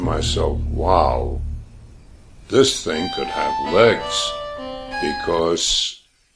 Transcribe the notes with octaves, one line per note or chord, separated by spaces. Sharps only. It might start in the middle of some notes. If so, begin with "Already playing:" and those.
D1 G1 A#2
G5
A5
B3 E5
D5
C4
G#5